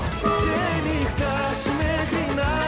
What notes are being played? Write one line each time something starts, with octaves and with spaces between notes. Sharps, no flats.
D#4 G#4 E5 D6 D#6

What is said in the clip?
Ξενυχτάς μέχρι να